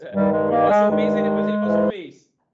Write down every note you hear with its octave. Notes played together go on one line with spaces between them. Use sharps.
G2 D#3 G3
G#3
A#3
G#3
G2 D#3 G#3
G#2 E3